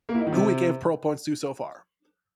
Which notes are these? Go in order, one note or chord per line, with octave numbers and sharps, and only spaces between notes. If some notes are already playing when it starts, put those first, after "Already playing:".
A#3
E4
D#4
D#3
C3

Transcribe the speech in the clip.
Who we gave pearl points to so far.